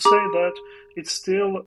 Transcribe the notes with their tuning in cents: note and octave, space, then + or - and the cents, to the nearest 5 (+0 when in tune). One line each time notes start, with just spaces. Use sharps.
G#4 -30 A#5 +35 D6 +0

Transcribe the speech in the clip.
say that it's still